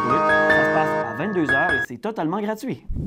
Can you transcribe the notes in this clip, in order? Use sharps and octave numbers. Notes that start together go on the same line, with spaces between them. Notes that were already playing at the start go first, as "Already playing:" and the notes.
Already playing: D#3 G#3 D#4 C#6
D#6
G#6
A6
G#6
G#6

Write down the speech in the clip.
Brut. Ça se passe à 22h et c'est totalement gratuit.